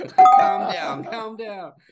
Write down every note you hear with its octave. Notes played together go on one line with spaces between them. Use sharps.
F#5
D#6
G5
E5